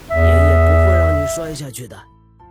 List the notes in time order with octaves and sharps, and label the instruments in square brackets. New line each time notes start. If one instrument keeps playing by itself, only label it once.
[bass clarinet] E2 [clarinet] E5